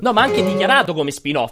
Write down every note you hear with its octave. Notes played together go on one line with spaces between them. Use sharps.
F3
G#4
F#3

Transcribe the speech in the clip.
No, ma anche dichiarato come spin-off.